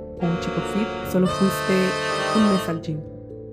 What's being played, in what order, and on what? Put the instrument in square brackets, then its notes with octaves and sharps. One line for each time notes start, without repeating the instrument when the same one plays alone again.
[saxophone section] F#3 A#3
[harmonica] A3 C5 D#5
[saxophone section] D#3 G3